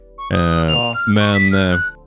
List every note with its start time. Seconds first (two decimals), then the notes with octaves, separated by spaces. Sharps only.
0.18 C#6
0.33 D#6
0.68 F7
0.94 F6
1.20 C#6
1.34 B6
1.51 F6
1.70 F#6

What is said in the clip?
Eh, Ja. Men eh,